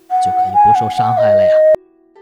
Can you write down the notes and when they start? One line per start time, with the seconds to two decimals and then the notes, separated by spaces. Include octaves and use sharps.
0.11 F#5
0.53 G#5
0.75 F#5
0.96 F#5
1.17 D#5